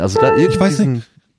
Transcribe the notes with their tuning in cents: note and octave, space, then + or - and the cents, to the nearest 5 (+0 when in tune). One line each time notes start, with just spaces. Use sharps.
A4 +15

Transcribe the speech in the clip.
Also da irgendwie weiß diesen, nicht.